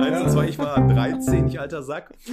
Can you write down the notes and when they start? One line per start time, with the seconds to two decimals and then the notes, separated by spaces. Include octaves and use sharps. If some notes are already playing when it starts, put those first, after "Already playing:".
Already playing: C4
0.25 D2 D3
0.76 C2 C3 C4
1.28 D2 C3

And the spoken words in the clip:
Eins ja. und zwei, ich war 13, ich alter Sack.